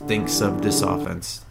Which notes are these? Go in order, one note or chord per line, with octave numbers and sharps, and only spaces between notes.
D3
E3
G3
F#3
E3
D3
C#3
D3